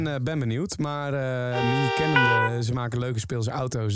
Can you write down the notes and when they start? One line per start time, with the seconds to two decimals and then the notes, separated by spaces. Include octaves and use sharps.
1.53 G4 A#4
2.16 B4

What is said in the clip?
ben, eh, ben benieuwd. Maar eh, Mini kennende, ze maken leuke speelse auto's.